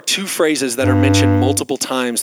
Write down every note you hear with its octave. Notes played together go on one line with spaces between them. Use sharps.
G2